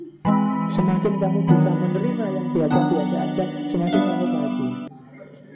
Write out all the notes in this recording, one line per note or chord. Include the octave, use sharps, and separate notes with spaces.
E3 G#3 C4 B5
D#3 F#3 B3 D4 B5
D#3 F#3 B3 D4 F#5
F5
G3 B3 D4 E5